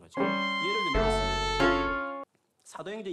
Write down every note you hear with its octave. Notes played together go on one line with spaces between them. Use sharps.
G3 C#4 C6
F#1 A3 A4
C#4 F4